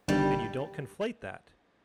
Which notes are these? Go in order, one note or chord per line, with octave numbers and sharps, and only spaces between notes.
G1 G2 D#3 G3